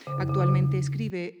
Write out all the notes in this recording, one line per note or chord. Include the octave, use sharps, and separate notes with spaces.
C#3
F2
C#3
C#3
E2